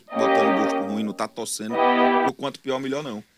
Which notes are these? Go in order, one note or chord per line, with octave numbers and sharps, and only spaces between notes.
A#3 C#4 G4 D#5
B3 E4 G4 D#5